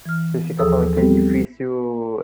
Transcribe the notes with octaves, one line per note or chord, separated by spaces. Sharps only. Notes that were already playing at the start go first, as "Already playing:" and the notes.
E3 F6
D#2 F3 G#4 A4 D#6 E6
G3 B3 C4 G4 A4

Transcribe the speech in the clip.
você fica falando que é difícil.